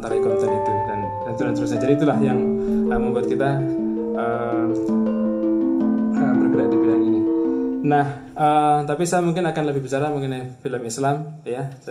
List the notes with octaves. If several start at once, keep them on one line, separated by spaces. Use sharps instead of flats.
G4
D5
A5
A5
A5
C5
C5
D4
D4
E5
D4
A3
G4
G4
A3
A#4
G4
E4
E5
E4
A3
A#4
E5
C5
E4
A4
A3
C5
E4
E4
C4
A3
A3
C4
E4
A#4
E4
E4
E4
A#4
C4